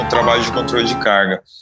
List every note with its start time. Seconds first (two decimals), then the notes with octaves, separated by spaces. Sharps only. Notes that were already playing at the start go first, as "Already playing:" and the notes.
Already playing: E1 D2 D3 F5 G5 A5
0.15 A#5
0.21 F3 C#6
0.53 C#3 E6
0.84 G5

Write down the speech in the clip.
um trabalho de controle de carga.